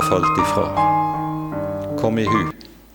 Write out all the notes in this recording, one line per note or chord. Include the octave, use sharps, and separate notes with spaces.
D#3 D#6
C6 D#6
G2 A#5 D6
D#3 G#5 C6
D#3
G2
D3
D#3 C6
D6